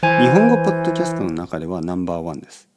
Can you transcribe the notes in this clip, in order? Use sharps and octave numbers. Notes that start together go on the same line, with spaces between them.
E3 C5 G#5 G#6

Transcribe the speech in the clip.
日本語ポッドキャストの中ではナンバーワンです。